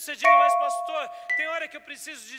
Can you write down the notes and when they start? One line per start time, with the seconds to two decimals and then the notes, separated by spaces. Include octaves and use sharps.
0.24 E5 F5 C#6 A#6 C#7 D7
1.30 B6